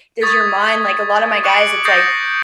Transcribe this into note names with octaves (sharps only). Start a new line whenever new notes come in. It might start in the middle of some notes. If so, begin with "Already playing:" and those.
C#6 D#6 G#6 A6 B6
C#6 D6 F#6 C#7 D7 F#7
C#6 D#6 G6 A6 A#6 C7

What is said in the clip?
does your mind like a lot of my guys it's like